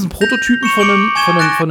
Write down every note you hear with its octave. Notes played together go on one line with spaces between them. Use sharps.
G6 A#6 F7
C#6 C#7 E7 F7
D6 C#7 D7 F#7 G7
G#5 C#6 G#6 E7 G7
F#6 A6 A#6 D7 E7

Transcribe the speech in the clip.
einen Prototypen von einem, von einem, von